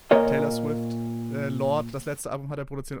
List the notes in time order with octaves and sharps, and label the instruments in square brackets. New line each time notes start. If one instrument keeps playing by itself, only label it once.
[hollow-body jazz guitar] A#2 A#4 C#5 D#5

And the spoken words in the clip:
Taylor Swift, äh, Lord, das letzte Album hat er produziert.